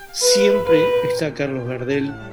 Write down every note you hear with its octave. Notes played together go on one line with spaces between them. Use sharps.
B4
B4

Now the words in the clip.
Siempre está Carlos Gardel